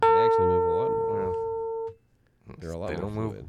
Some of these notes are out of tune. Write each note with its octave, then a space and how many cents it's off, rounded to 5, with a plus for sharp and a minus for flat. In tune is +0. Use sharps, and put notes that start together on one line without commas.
A4 +45